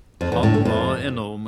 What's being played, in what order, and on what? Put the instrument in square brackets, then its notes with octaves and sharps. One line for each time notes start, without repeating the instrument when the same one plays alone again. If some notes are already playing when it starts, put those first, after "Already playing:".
[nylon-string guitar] F2
E2
A2
A3
F2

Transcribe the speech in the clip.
Han var enorm.